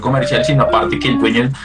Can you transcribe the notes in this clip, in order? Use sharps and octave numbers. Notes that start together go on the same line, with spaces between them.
D5
D#5
F4
D4
C#4
B3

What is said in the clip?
comercial, sino aparte que el dueño